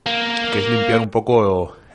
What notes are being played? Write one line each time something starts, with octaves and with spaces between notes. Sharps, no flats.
A#3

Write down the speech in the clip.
que es limpiar un poco